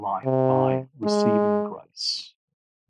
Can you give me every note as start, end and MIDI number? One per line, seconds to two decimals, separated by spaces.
0.25 0.78 48
1.04 1.69 56